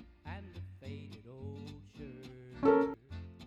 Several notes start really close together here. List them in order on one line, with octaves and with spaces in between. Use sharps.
C#4 A4 A#4